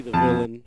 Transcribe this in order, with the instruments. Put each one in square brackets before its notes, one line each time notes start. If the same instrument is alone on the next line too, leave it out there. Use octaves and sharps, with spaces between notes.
[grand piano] F2 A5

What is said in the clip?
the villain?